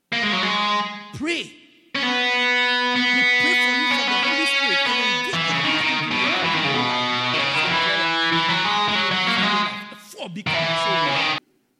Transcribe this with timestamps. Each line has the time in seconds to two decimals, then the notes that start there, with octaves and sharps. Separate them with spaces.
0.13 A#3
0.23 G#3
0.33 F#3
0.43 G#3
1.95 C#4
2.03 B3
2.96 B3
3.91 C#4
4.08 B3
4.23 C#4
4.86 B3
5.33 E3
5.49 C#3
5.64 D#3
5.81 D#3
6.11 B2
6.32 F#3
6.43 E3
6.53 D#3
6.65 C#3
6.74 B2
7.33 D#3
7.38 C#3
7.54 D#3
7.64 F#3
7.70 E3
8.32 E3
8.48 F#3
8.64 G#3
8.88 G#3
8.95 F#3
9.11 F#3
9.27 A#3
9.38 F#3
9.43 G#3
10.47 D#3
10.53 E3
11.06 C#3
11.16 D#3